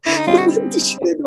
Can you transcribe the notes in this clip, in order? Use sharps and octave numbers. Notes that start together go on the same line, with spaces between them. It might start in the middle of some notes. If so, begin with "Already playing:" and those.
D3 E4
D#4
G3 C4 D#4 F4 G#4
F#4